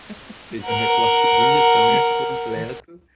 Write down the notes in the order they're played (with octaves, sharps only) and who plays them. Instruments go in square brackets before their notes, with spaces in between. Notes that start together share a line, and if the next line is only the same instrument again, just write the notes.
[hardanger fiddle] A#4 F#5